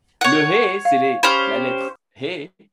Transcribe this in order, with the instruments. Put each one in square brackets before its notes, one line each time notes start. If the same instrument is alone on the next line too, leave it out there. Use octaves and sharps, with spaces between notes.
[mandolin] C#5 F#5
[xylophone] F5
[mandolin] C#4 G4 C5 [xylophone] B5